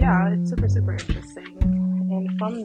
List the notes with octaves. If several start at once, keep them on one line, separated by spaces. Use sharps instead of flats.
F3
G1
D4
F#3